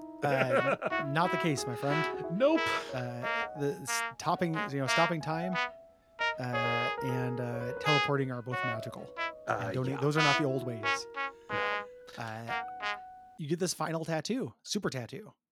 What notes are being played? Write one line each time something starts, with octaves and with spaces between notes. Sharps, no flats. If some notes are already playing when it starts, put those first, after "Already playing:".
Already playing: D#4 E4
F#4
E4 F#4
E4 F#4
G#4
E4 F#4
G#4
F#4
E4
G#4
E4 A#4
C#5
A#3 D#5
F#5
G#5
A#3
F#5
C#5
G#3
A#3 E5
G#5
F#5
E5
B3
A#4 D#5
G#4 C#5
A#4
A#4
A#4
G#4
A#4
C#5
B4
A#4
B4
G#4
F#4 C#5
D#5
E5
C#5
B4
E4 D#5
B4
A#4
B3 E4
E4
F#4
C#4 A#4
C#4
G#3 B4
A#3 F#5
G#3 F#5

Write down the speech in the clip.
uh, not the case, my friend. nope. uh the topping you know stopping time uh and uh teleporting are both magical Uh, don't yeah, those are not the old ways no. uh you get this final tattoo super tattoo